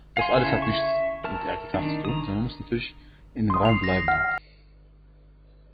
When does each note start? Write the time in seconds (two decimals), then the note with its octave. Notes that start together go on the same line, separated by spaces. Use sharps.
0.17 F5 G#5 C6
0.37 C#3 E4 A4
0.62 E5 C#6
1.24 A#4 A5 E6 F6
1.74 D#3 D4
2.05 A#5 D#6
3.50 C6 D#6
3.65 C7 F7
3.84 A#6
4.08 F#5 F6